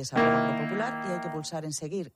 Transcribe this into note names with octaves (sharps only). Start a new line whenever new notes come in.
D#3 A#3 E4